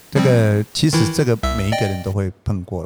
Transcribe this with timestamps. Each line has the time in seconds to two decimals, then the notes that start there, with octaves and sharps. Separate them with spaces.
0.16 F3 G3 C4
0.93 D#3 E3 E4
1.43 C2 E5 E6
1.72 D5 D#5 G5